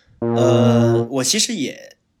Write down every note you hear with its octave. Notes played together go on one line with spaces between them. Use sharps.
A#2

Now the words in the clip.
呃，我其实也